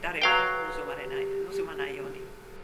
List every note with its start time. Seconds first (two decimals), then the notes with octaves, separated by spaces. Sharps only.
0.22 F#3 B4 F5 G5
1.04 G4